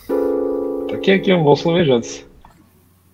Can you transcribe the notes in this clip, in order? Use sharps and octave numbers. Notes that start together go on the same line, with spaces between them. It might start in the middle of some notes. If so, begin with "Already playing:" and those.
C#4 F4 G#4 A4 B4 C5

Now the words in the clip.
Taquei aqui um mãos flamejantes.